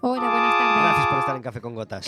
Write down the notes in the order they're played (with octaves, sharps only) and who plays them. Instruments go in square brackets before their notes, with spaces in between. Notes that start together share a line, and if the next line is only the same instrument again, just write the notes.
[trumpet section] F4 G#4 A5 D6 D#6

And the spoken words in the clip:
Hola, buenas tardes. Gracias por estar en Café con Gotas.